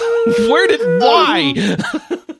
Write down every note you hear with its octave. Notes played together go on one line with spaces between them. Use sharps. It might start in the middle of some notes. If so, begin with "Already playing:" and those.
Already playing: A#4
A#4
B4
A#4
F#4
D4
E4
C#4